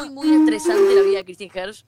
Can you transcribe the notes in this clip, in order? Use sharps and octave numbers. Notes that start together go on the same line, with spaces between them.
D#4
F4
G#4
G4